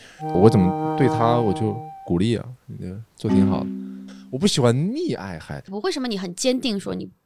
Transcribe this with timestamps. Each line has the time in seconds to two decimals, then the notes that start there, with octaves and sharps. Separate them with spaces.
0.19 D#3 G5
3.29 G3 C4 F#4